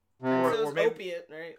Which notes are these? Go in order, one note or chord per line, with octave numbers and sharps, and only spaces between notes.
C3